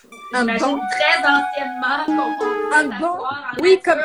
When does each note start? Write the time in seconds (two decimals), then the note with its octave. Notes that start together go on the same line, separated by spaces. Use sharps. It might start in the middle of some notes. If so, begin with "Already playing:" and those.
0.12 D6
0.77 F#5
1.23 G#5
2.08 D#4 G#5
2.41 G#4 A4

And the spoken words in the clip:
J'imagine très anciennement qu'on on pouvait s'asseoir en oui, comme...